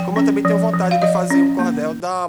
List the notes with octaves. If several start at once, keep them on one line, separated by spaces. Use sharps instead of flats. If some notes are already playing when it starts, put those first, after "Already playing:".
Already playing: F3 G5
C#4
F3
F3
F5
F3 D#5
C#4
A#3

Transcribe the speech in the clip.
como eu também tenho vontade de fazer um cordel da